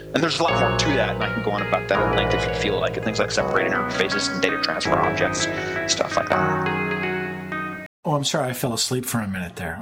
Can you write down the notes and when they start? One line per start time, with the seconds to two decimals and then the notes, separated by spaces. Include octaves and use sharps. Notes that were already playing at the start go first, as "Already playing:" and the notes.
Already playing: G#1
0.48 A#1 A#2 F#3 C#5
0.85 B4
1.21 A#4
1.58 G#4
1.94 A#1 G#2 E3 G#3 A#4
2.13 B4
2.30 B4
2.48 C#5
3.03 G#4
3.39 C#2 B2 F#3 F#4
3.57 E4
3.75 B3
3.95 C#4
4.12 C#4
4.49 D#4
4.85 G#1 F#2 E3 E4
5.04 E4
5.21 D#4
5.40 E4
5.58 F#4
5.76 E4
6.11 D#4
6.30 F#2 D#3 F#3 F#4
6.66 G#4
6.91 G#4
7.03 F#4
7.52 D#4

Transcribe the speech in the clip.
And there's a lot more to that, and I can go on about that at length if you feel like it. Things like separated interfaces and data transfer objects, stuff like that. Oh, I'm sorry, I fell asleep for a minute there.